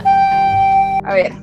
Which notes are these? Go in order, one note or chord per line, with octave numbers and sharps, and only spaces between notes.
G5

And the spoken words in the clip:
A ver,